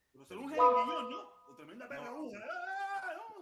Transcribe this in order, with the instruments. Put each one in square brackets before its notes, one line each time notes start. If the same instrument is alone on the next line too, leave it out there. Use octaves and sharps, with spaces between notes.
[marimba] B4 F5 B5 D#6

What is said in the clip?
Pero es un jeringuillón, ¿no? Con tremenda perra no, ¡Ah,